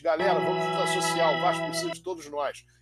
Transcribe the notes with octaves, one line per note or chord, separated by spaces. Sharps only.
E3 F#3 E5 G#5 B5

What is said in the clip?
Galera, vamos nos associar, o Vasco precisa de todos nós.